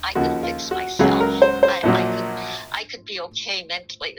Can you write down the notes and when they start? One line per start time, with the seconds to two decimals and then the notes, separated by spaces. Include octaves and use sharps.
0.15 D#2 C#3 F3 F#4
0.43 F4
0.71 F#4
0.99 C#2 C#3 F#3 G#4
1.20 A#4
1.42 C5
1.63 C5
1.83 A#1 A#2 F#3